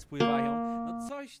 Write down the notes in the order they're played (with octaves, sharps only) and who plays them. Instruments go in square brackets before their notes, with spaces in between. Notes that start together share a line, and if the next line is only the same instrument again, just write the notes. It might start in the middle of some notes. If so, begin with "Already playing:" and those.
[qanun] A#3